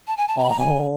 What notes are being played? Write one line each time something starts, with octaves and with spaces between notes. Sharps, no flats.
A5
G#5
A5
A#5
B5
A#5
G#5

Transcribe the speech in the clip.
อ๋อ